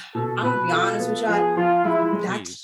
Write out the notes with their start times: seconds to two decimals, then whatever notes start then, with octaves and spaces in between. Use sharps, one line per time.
0.14 B2 A4
0.43 B2 B4
0.71 F4 A4
0.99 B3
1.27 F3 G#4
1.56 F3 F4
1.85 G#3 E4
2.13 G#3